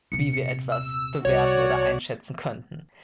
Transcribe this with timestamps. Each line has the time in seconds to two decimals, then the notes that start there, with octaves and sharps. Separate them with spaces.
0.12 D#1 C3 C#7
0.72 E6
1.25 C2 F#4 C#5 D5